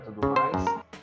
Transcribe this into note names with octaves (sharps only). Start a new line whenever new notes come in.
C#3
C5
F#2
A#4